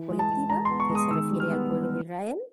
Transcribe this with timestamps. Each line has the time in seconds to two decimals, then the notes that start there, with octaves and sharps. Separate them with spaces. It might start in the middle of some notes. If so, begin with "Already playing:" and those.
Already playing: E3
0.09 G#3
0.19 A5
0.30 G#3
0.50 G#3 A#5
0.65 C6
0.69 B3
0.80 C#6
0.90 G#3
0.95 D#6
1.11 D#3 E6
1.31 G3
1.40 F6
1.51 B3
1.70 G3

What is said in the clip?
colectiva, que se refiere al pueblo de Israel,